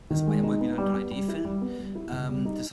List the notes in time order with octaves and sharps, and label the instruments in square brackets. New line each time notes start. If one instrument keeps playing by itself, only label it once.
[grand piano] D#3
G#3
D#4
B3
G3
B3
G3
E4
G3
B3
G3
E4
C#3
G3
D#4